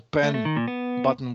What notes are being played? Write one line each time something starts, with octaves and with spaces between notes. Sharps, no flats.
A3
A3
D#3
A#2
B3